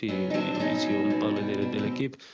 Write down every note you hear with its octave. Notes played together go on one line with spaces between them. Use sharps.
F#3 B3 C#4
D#4
F#3 C4 D4
D4
B2 C#4 D#4
F#3
B2
G3
B2
C4